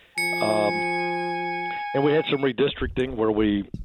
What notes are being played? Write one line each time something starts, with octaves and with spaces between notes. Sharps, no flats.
F3 G#5 C#7